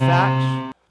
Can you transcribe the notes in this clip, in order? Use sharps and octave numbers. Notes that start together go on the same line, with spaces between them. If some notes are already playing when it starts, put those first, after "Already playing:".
Already playing: C3